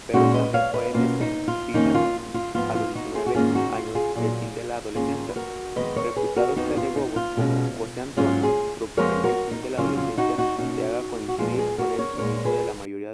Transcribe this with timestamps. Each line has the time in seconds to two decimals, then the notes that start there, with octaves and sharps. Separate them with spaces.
0.14 A#2 G#3 C#4 D#4 F#4
0.34 B4 D#5
0.54 C#5 F5
0.74 B4 D#5
0.94 B2 A#3 C#4 F4
1.21 D#4
1.48 F4
1.74 F2 D#3 A#3 C#4 D#4
1.94 F4
2.34 F4
2.54 G#2 F3 B3 F4
2.75 F4
2.95 D#4 F#4
3.15 F4 G#4
3.26 F#4
3.34 G#2 D#3 A#3 C#4 F4 G#4
3.55 D#4 F#4
3.75 F4
3.95 F4 G#4
4.15 A#2 F#3 A#3 F4 G#4
4.95 G#2 D#3 A#3 C#4 F4 G#4
5.29 B4
5.36 F#4 A#4
5.75 F2 D#3 G#3 B3 B4 D#5
5.96 A#4 C#5
6.16 G#4 B4
6.36 F#4 A#4
6.56 F2 F3 B3 D#4 F#4
6.77 F4
6.96 D#4
7.16 F4
7.37 B2 G#3 C#4
8.17 G#2 F#3 C#4 F4 G#4
8.43 F4 G#4
8.97 F2 F3 G#3 B3 A#4 C#5
9.24 F#4 A#4
9.51 D#4
9.77 F2 C#3 F#3 C#4 F4
9.97 F4
10.17 D#4 F#4
10.38 D#4 F#4
10.58 B2 A#3 C#4 D#4 F#4
11.28 F#4
11.38 A#2 F3 G#3 B3 F4 G#4
11.58 F4 G#4
11.78 F#4 A#4
11.98 A#4 C#5
12.18 A#2 G#3 B3 A#4 C#5
12.45 G#4 B4